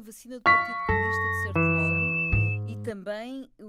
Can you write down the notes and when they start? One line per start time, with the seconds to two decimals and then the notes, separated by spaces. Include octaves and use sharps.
0.46 F5 C#6 B6
0.89 F#2 A4 A#6
1.56 E3 E7
2.32 G#2